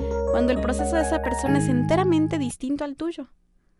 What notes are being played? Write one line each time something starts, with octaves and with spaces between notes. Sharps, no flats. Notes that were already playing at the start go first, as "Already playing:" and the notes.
Already playing: C#2 C#3 G#3 C#4 A#4 C#5
A#4
C#5
D#5
C#2 C#3 G#3 C#4 D#5
F#5
F#5
G#5
A#5
G#2 D#3 G#3 G#5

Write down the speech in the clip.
cuando el proceso de esa persona es enteramente distinto al tuyo.